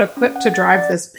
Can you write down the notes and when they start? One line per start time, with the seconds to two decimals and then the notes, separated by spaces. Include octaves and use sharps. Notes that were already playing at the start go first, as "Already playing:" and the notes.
0.17 C#4
0.36 F#5
0.54 A6
0.74 D5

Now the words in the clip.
equipped to drive this